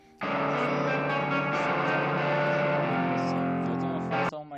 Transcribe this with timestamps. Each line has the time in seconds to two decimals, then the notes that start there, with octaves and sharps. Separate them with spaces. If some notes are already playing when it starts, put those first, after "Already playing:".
0.23 F#2 D3 G#3
0.55 B3
0.87 C4
1.09 C#4
1.31 C#4
1.52 F#2 D3 F3 D4
1.85 D#4
2.17 D4
2.82 F2 C3
4.12 C3 F3 C#4